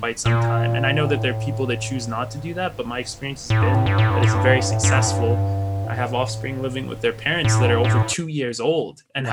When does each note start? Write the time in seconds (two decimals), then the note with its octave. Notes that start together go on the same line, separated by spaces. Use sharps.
0.26 A#2
1.06 A2
2.65 G2
2.77 A2
2.89 G2
3.01 A2
3.13 G2
3.26 A2
3.38 G2
3.50 A2
3.62 G2
3.74 A2
3.86 G2
3.98 A2
4.10 G2
4.23 A2
4.35 G2
4.47 A2
4.59 G2
4.71 A2
4.84 G2
4.96 A2
5.07 G2
5.84 A2
7.44 A2
7.64 G2
7.84 A2